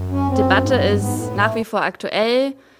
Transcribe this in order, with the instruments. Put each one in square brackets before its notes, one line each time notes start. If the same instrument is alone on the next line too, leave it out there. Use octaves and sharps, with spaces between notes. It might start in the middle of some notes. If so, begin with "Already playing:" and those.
Already playing: [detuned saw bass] F#2
[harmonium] C#4
C4
[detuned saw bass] G#2 [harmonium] B3
[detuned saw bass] G2
F#2
G2
[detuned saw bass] G#2 [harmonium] B3
[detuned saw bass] A2 [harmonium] B3
[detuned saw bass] A2 [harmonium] A3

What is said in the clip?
Debatte ist nach wie vor aktuell.